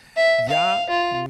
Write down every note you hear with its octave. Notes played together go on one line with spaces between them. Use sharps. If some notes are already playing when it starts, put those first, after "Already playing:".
E5
F5
F4